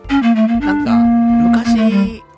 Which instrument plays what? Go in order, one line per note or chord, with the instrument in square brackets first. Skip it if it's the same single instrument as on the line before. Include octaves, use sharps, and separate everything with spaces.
[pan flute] C#4
A#3
A3
A#3
D4
A#3
A#3
A3
G3